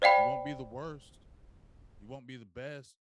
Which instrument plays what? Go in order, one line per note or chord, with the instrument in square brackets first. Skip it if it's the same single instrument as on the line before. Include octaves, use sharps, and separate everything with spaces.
[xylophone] C5 D5 F5 G5 B5